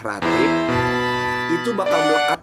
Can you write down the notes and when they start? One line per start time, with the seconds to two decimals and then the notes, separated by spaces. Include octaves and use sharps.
0.22 E2 E4 C5 E5
0.69 B2 A5 B5
1.86 D4 D5 F#5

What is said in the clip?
ratib, itu bakal melekat